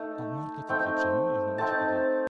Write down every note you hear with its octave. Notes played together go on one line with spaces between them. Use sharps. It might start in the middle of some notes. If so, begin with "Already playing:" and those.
Already playing: A3 D#4
A3 C4 D#4 G5
A3 C4 D#4 A5